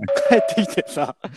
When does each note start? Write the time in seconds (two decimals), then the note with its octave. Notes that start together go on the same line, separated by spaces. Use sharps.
0.08 C#5
0.17 D5
0.25 C#5
0.34 E5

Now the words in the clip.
帰ってきてさ、